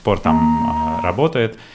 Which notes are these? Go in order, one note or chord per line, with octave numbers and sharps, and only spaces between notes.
A#3 A#5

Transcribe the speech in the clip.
пор там э, работает,